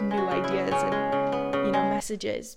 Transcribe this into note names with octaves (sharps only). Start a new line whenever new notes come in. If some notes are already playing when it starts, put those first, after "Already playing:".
Already playing: C#3 B4
G#3
F#4
C#3
E4
B3
C#3 C#4
G#3
C#3
B3
C#3
G#3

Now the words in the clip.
new ideas and, you know, messages.